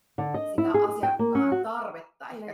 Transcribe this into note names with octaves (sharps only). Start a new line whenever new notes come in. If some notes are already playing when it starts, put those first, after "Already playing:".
D3
D#5
E4
G#4
G#4
G5
A#3
C#4
F#4